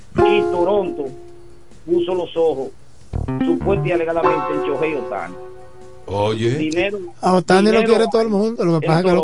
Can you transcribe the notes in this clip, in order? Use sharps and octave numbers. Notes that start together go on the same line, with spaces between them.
F4 G#4
D1
C3
C4
D2
D3
F#4 C5 A5 C6 C#6 E6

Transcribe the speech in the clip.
Y Toronto puso los ojos supuesta y alegadamente en Shohei Otani. Oye. Dinero, A Otani lo dinero quiere todo el mundo, lo que pasa es que lo